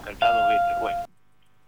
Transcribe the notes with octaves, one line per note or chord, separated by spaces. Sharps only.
F5